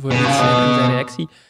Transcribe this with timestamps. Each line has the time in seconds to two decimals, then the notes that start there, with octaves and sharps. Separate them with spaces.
0.11 B2
0.24 C#3
0.39 B2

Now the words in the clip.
voor Rits en, en zijn reactie.